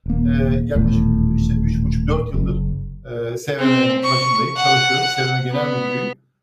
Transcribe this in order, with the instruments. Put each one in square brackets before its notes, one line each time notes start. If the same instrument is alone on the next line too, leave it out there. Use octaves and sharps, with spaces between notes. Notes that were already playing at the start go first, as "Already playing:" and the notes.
[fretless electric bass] D#1 A#3
D#1 E2 A2
F#1
[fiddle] C4
C#6
F#5
B3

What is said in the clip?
e, yaklaşık işte 3,5-4 yıldır e, SVM'nin başındayım. Çalışıyorum. SVM Genel Müdürüyüm.